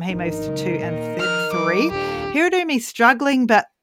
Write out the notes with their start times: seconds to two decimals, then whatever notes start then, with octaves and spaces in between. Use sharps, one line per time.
0.10 G#1 D#3 F3 D4 D#4 A#4
0.46 C#3 F#3 G#3
0.83 A#2
1.19 F3 F6
1.53 F#3 D6
1.91 D#1 F2 A#2 A#3 D4 G4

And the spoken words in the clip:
He moves to two and th- three. Hiradoumi struggling, but